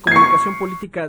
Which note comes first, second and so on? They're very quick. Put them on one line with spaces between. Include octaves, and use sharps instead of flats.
G#6 C7 C#6